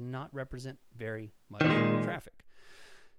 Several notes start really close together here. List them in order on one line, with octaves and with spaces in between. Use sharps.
D#3 A#2 G#3